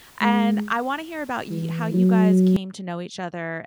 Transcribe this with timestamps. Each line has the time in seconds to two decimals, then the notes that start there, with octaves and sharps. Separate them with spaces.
0.21 G#3
1.50 E3
1.94 F#3